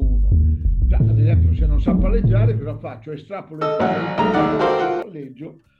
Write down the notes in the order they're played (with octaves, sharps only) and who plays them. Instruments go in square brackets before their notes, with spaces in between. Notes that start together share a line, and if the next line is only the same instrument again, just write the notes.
[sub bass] G1
D#2
F1
A#1
A2
E2
G#1
F#3
E1
A2
[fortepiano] A4 D#5 E6
A1 F#3 E5 F#5
B1 G#3 A3 A#5
D#2 D#3 D#4 D5 F#5
F#4 G4 A4 A#4 C5 F5
F4 F#5